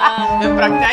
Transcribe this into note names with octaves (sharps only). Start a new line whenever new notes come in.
G#3 A5
D4 D5
C#3 G#5